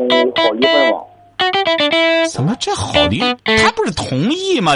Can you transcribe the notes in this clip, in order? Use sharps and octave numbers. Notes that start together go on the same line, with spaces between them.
E4
E4
E4
F#4
G4
E4
D4
E4
D4
B3
A3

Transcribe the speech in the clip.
好离婚吗？怎么这好离？他不是同意吗？